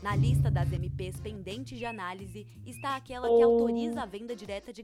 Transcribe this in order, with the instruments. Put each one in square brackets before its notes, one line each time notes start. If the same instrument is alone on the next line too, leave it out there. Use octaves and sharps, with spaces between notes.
[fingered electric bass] E1 A1 C#3 C#4
[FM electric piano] A#3